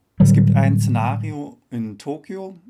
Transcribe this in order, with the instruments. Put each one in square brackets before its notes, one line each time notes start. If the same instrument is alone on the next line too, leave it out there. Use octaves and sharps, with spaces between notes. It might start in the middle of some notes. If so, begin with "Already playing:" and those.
[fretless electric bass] A2 D3 F#3 G3